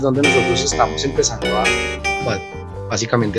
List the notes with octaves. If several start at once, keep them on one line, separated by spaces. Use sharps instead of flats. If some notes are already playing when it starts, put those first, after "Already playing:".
C3 F3 F#4 A#4 G5
D#2
B1 F#5
F#4 G#4 A#4 C#5 G#5
G4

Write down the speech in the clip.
donde nosotros estamos empezando a, básicamente